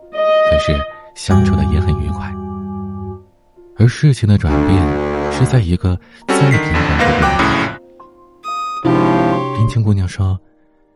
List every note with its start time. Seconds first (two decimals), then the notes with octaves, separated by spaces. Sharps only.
0.16 D#5
1.30 E2 G2 G3 F#4 G#5 D6
4.49 D2
6.28 G3 C4 C#4 F#4 A4
6.51 D3 D#3 B6 C7
6.74 A1 F2 D3
6.99 C2 G#2 A#3 B4 F5 A#6
7.22 F2 F#3 G5 D6 F#6
7.39 A#1 F#2 A2 C#3
8.44 D#6
8.85 G#1 C3 F3 D4 E4 F#4 G4 C#5
9.32 C6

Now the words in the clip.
可是相处的也很愉快。而事情的转变是在一个再平凡不过的午后。冰清姑娘说。